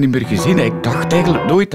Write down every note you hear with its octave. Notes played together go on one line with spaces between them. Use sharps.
E2
E3 B4 C#6
F2
E2 C4 B4 D#7
D#2 D3 F4 G4 A#5 C#6
B4 C5 F5